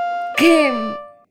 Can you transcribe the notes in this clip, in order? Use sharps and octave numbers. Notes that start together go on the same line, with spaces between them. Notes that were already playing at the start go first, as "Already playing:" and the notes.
Already playing: F5
D5